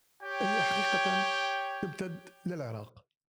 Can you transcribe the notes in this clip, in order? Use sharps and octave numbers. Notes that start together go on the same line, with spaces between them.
G4 C#5 G5